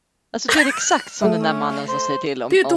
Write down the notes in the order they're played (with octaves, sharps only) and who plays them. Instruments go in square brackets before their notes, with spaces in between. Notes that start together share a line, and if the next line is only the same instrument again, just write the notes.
[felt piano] A3 E5
[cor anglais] C#4
C5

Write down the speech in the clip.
Alltså det är exakt som den där mannen som säger till om Det är då